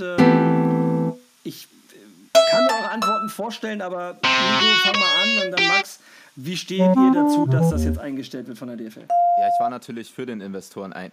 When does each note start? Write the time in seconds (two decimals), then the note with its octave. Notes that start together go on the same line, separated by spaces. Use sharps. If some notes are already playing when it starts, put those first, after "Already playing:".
0.18 E3 A3 B3 C4 G4
2.35 E5
2.69 A5
3.02 E6
4.25 C3
4.59 F#4
4.95 C#5
5.58 G4
6.78 F#3
6.95 C4
7.15 D4
7.46 C3
7.59 E3
7.72 D#2
9.10 F5